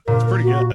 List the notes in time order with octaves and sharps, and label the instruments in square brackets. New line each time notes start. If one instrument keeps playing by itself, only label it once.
[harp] A#2 [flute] A#4
[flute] F#4